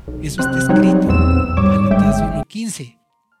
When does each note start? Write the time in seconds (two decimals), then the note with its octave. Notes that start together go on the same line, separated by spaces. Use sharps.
0.07 B1
0.38 C3 C4 F#6
0.69 F#3 G3 C4 D#4 C#5
1.07 A#1 E2 B3 C4 E6 E7
1.57 G#2 G3 C#5 D6
1.91 G1 G#3 E5 G5